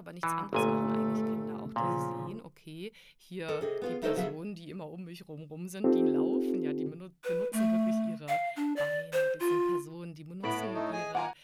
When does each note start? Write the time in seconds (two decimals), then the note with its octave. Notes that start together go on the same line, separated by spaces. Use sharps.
0.23 E3
0.53 G1 A#2 A3 G#5
1.76 A#2 C#3 F3
3.48 A4 A#4 D5
3.61 C3 G#4 D#5
3.82 B3 F4 G#4
4.02 A3 D#4 A4 A#4 C5 D#5
4.14 B2 F3 F#3 E4 G#4 E5
5.84 C4 D#4 F4 G4 A4
7.24 B4
7.53 A3
8.28 F5
8.56 D4
8.76 D5
9.13 C5
9.40 F4
10.44 A2 B3 B5 D7
10.74 A3 D#4
10.93 G#4 D#5 G#5
11.15 F4 F#5 G#5 A#5 D6